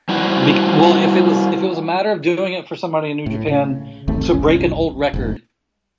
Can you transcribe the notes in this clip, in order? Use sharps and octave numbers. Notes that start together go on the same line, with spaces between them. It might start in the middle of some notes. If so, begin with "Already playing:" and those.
G3 E4 F#4 B4 C5
A2
C#3
G1 D#2 A3 C4
F#1 C2 C#4
F1 G#2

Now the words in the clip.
Be- well, if it was if it was a matter of doing it for somebody in New Japan to break an old record,